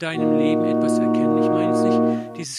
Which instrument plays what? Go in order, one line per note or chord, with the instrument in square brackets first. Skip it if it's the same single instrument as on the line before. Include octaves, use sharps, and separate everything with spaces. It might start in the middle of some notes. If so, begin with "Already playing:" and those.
[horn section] A#2 A#3 D#4 F#4